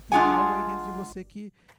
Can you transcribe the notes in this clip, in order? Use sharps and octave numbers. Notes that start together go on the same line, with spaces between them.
G#3 D4 F4 G#4 F#5 G#5